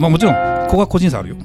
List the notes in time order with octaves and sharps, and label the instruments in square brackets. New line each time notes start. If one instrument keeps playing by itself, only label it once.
[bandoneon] G#2 F3 C4 F4 [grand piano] F5